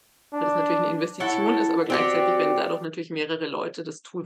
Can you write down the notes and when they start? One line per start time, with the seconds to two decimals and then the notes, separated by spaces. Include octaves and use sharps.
0.33 D4
1.20 E4 A4 C#5 F#5
1.90 C4 F#4 G4 D5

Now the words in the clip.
weil das natürlich eine Investition ist, aber gleichzeitig, wenn dadurch natürlich mehrere Leute das Tool